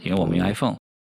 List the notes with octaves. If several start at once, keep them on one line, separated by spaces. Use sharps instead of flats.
F#1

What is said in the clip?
因为我们用 iPhone，